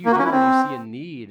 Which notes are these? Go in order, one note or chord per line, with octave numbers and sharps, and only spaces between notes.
A#3
F#4
C#4
E4
C4